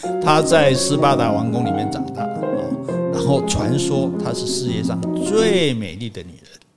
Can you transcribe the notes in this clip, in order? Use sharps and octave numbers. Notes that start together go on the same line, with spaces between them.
F#3 F5
D#3
D#5
F#2
C5
F#2
F#3 C#5
D#3
D#5
F#2
F5
F#2
G#3
F#5
D#3 F5
F#5
C3
C3
G#3 F5
D#3
C5
C3 C#5
C3
F3 C5
C#3
A#4
F2
G#4
G#3
D#4
F3 F4
C#3
F2
G#3
F#3
C3
F2
F2
F#3 D#4
C3 D#4
F4
F2 F#4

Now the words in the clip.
他在斯巴达王宫里面长大啊。然后传说她是世界上最美丽的女人。